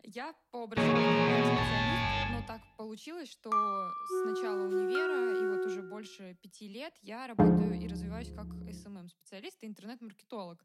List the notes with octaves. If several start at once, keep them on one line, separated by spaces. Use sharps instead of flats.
D#3 E3 F#3 A#3 G#4 C#5
F3 A#4
B2
G#1 D#2 A#2 C#5 G#5 A5
G1
D6
F#4
F#4
F6
D2 G#2 F3